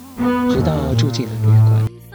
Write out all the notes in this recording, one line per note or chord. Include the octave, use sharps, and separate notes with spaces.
B3
D#2
A#2
A2